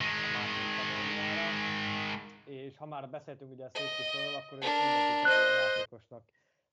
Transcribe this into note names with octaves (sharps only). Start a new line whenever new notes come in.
D#3 G#3
D#5
D4 A#4
C5 D#5 F#6